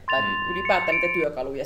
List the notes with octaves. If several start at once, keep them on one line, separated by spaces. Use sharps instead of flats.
C6 A6 F7
C#7
C#7 D7